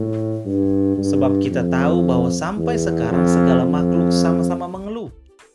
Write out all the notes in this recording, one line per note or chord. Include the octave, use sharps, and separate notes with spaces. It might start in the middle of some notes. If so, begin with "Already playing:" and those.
Already playing: A2
G2
G2
F2
E2
F2
F2